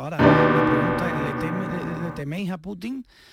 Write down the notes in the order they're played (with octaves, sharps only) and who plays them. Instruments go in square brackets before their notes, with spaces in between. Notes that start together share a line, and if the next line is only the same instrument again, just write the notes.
[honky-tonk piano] D#2 B2 D#3 D4 G4 D5